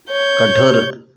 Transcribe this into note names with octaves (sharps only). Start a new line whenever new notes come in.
C#5 G6